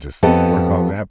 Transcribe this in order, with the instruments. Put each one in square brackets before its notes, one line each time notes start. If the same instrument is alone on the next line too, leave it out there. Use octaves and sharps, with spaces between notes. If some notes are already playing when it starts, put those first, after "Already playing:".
[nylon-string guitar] F2 B3 G4 A4 D#5